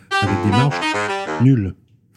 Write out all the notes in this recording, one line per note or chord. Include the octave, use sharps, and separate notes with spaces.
G4
F2
B3
F2
D#4
G#2
G3
D#2